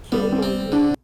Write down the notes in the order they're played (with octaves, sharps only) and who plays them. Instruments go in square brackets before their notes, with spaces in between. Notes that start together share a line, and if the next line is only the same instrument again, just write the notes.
[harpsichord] G3 [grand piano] B3
[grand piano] C4
[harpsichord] C4
[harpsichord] D3 [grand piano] D4